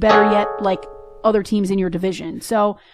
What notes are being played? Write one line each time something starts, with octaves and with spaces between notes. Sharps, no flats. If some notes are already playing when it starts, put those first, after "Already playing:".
G#4 A4 C#5 D#5 F#5 G#5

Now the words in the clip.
Better yet, like other teams in your division. So